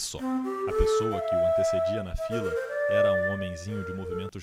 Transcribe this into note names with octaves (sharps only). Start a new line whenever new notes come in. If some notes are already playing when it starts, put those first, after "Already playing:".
C4
G4
A4
F5
E5
E5
A#4
A#4
C5
D5
A#4
A4